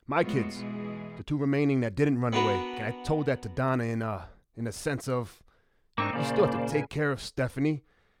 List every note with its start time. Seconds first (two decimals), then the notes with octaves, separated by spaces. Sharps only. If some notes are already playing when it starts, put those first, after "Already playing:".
0.20 A2 F#3 G#3 B3 F4 F#4
0.57 B2 E3 G#3 G#4
2.33 B3 D4 F#4 A#4 B4
5.98 G#2 A#3 C4 D4 D#4 C#6
6.13 A#2 C#3 A#3 C5 D5
6.72 B4 G#5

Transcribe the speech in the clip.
My kids. The two remaining that didn't run away. And I told that to Donna in uh in a sense of you still have to take care of Stephanie.